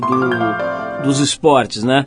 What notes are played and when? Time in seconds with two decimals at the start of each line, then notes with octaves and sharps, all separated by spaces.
0.02 A2 C6
0.12 D6
0.21 F3 F6
0.32 G6
0.41 A2 F5
0.59 C4 D5
0.79 A2
0.99 F3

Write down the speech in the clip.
do dos esportes, né?